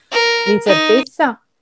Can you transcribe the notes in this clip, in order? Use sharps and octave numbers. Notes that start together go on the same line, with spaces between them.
A#4
D#4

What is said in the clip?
l'incertezza